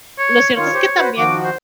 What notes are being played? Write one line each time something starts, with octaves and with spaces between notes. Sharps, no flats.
C#5
D#3 F4 C#5
G4 C5
F#4 B4 C5
D#3 F3 F#4 D6
C5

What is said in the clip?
Lo cierto es que también